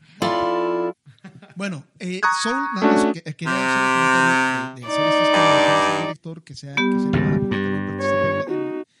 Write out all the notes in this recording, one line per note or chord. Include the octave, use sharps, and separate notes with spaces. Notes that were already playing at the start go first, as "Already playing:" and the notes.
F2 E4 F4 A4 D5
A#5 C#6 D#6 F#6 G#6
A3 C#4 D4 F#4
C3
D#4 D5
G2
G3 B3 G4
G#1 C#2 F#2
G2
C#5
D#4 F#4